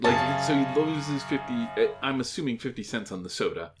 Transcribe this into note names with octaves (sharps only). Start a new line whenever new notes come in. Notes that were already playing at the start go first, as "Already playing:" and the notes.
F#2 C#3 C#4 A5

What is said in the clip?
Like, so he loses fifty. eh, I'm assuming fifty cents on the soda.